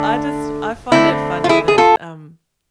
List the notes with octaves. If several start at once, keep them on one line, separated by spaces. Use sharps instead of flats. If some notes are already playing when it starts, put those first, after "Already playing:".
Already playing: D3 A3 D4
D3 A3 C4 E4
F4
E4 G#4
G#4
F4 A4